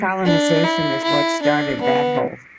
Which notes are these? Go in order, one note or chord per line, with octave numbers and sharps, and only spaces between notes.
D4
E4
E4
D4
B3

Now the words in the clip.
colonization is what started that whole,